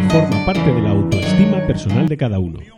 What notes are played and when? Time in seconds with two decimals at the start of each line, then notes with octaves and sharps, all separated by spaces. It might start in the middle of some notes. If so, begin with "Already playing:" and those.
Already playing: G2 D3 F#3
0.10 D#5
0.32 D5
0.55 E2 C#3 E3
1.12 D5
1.22 G2 D#3 F#3 C#5
1.89 C#3 F#3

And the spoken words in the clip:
forma parte de la autoestima personal de cada uno.